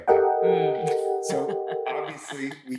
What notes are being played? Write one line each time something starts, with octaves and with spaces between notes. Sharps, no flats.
G4 A4 A#4 D#5 F#5 G5